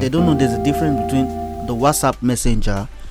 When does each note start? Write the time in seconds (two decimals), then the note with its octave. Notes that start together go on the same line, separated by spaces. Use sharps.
0.18 E2 A3 A#3 E4 G4 F5